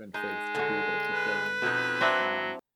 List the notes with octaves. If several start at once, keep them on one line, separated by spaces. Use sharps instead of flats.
G#3 D#4
D3 F#4
B4
F2 B2 D#4
F#3 C4 D4 E4